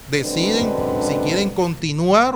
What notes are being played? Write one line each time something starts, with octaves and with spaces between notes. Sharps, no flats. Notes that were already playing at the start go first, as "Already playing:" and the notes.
F#2 D3 G#3 C4 D4 B4